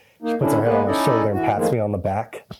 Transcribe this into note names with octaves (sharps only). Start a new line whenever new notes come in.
A#3 D#4
D3 C#4 D4 E4
G#3 A#3 B3 B4
C#4 D#4 E4 A4 D5 D#5
E3 F#4
A2 D#3 F3 G#3 A#3